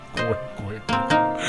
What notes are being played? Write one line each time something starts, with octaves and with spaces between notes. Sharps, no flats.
C5 D#5
A#3 C4
A#3 D#4